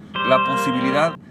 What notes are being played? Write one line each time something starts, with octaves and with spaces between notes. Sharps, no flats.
G3 C5
A#3
G3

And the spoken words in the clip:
la posibilidad